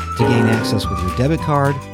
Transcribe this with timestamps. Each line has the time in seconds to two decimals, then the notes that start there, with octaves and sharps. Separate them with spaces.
0.19 D3 C#4 G#4 A#4
0.34 G#2 C3 A#3 F#4
0.60 C3